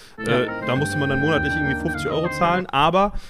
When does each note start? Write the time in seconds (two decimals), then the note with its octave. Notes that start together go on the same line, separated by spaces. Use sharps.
0.18 A2 A4
0.32 D#4
0.47 C4 A#4
0.61 A3 C5
0.76 G2 G5
0.91 C4
1.06 A3
1.21 D#3
1.36 D#2
1.50 D4
1.65 A#3
1.80 D#3
1.88 G5
1.94 D3 F5
2.09 D#4 D#5
2.24 C4 C5
2.39 G3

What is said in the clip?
Ja. Äh, da musste man dann monatlich irgendwie 50 Euro zahlen, aber